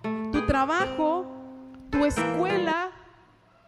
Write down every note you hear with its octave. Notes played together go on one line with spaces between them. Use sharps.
A3
G#4 B4 G5
C4
A4 B4 C5
E3 A#3 E5 G5
G3 F4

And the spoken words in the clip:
tu trabajo, tu escuela,